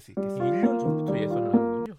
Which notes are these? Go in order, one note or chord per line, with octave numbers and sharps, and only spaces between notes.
G3
F4
A#3
D#3
G3
F4
A#3